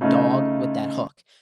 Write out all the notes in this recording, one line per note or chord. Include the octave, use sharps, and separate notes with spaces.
C#3 A3 D#4 F4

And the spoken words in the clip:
dog with that hook.